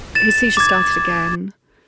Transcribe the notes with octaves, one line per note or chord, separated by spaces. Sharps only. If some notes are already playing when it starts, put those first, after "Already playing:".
A6 E7
D6 G#6